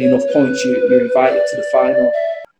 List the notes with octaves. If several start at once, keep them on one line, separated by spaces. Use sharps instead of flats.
C#5
B4
D5
E5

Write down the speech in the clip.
enough points, you, you're invited to the final.